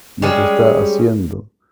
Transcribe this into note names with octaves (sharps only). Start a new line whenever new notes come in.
G3 G#3 C#4 G#4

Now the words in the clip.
lo que está haciendo